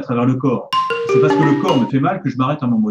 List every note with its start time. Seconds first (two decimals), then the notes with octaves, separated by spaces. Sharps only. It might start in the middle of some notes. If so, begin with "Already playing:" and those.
0.73 C6
0.90 A#4
1.09 G4
1.30 D4
1.43 E4
1.68 A#5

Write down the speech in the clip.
travers le corps. Et c'est parce que le corps me fait mal que je m'arrête à un moment